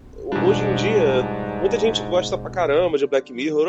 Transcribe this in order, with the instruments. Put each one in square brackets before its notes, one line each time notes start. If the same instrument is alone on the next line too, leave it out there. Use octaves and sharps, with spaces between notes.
[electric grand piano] E2 D4 [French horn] G#2 [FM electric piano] B2 F4 [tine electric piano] G3